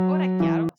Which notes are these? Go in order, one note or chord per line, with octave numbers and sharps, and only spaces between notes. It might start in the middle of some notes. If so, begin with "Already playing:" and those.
Already playing: F#3
E3